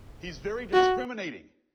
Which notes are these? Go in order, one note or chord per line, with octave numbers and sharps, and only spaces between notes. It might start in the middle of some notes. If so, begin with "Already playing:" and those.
F#4